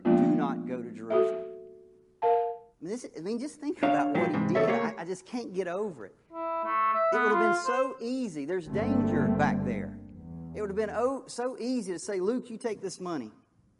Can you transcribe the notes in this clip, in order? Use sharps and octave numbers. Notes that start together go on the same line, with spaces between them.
F3 G#3 A#3 B3 D4 F4
F#4 A4 E5
A#4 F5 A5
D4 C#5 F5
G2 A#2 F3 F#3 G4
G#2 C3 E3
E2 A4 C#5 E5
A3 A#3 G4 C#5
E4
A3
E5
B3
F4
C5
G1 D3 G3 A3 A#3 C4
E2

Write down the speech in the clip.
Do not go to Jerusalem. I mean, this, I mean just think about what he did. I, I just can't get over it. It would have been so easy. There's danger back there. It would have been oh, so easy to say, Luke, you take this money.